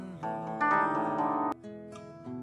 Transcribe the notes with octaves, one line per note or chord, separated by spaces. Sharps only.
A2
A2
D4
G3 D#4
A2
D3